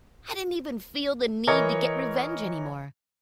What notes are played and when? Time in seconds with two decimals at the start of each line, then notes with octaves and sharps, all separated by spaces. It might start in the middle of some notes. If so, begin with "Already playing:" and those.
1.47 E3 A#4 C#5 D#5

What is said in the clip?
I didn't even feel the need to get revenge anymore.